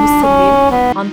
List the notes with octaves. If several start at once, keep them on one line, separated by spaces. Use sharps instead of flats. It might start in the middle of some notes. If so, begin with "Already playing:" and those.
Already playing: D4
C#4
B3